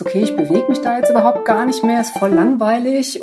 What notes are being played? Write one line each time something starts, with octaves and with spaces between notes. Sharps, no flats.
C5
D4
G5
C5
D4
G5
D5
D5
A4
A4
A4
A5
G5
G5
E4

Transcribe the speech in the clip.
Okay, ich bewege mich da jetzt überhaupt gar nicht mehr, ist voll langweilig.